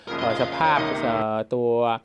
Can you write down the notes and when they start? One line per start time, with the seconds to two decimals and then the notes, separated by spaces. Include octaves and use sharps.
0.08 F#1 F2 C#3 F3 A#4
0.19 D#5
0.30 F5
0.37 D#5
0.42 F5
0.53 F5
0.64 C#5
0.76 C#2 C3 D#3 A#3 D#4 D#5